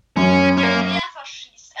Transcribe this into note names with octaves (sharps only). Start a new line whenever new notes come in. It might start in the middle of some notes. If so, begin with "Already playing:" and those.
F#2 C#4
C#4
A#3